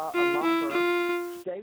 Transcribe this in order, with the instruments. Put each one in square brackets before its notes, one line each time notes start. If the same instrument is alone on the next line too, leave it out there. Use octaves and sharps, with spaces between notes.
[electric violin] F4
E4
F4